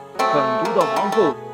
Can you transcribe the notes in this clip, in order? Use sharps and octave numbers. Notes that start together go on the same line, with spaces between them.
A3 C4
A#3
A3
G3
A3